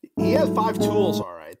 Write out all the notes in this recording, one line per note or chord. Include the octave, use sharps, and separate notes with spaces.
G#2 F#3 A3 E4
A2 G#3 D#4